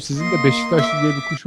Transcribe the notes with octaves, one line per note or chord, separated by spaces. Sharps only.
A#3 D#5 C6
E5 D6 B6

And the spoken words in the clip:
sizin de Beşiktaşlı diye bir kuş